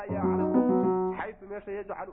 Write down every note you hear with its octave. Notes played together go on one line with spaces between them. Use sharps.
F#2
F#3
D#4
B3
F#3
F#3